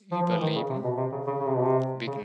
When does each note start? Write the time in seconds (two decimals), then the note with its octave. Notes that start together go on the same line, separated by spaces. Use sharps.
0.12 F3
0.22 F3
0.31 E3
0.41 D#3
0.55 C#3
0.69 C3
0.84 B2
0.97 C3
1.12 C#3
1.26 C#3
1.40 C#3
1.47 C3
1.55 B2
1.62 C3
2.07 C#3